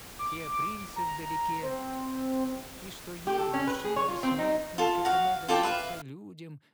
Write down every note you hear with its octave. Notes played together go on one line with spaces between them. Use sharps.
D6
A#5
C4
G4
A4
C#4
B4
G#4
C#5
F4
C4
D#4
F4 A4
F#4 F5
F4 A4 D5 G5
B4 E5 F5